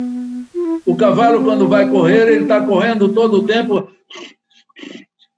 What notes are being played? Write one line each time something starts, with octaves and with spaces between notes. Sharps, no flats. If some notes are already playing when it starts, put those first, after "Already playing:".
Already playing: B3
F4
E4
B3
B3
C4
D4
C4
D4
C4
A3
B3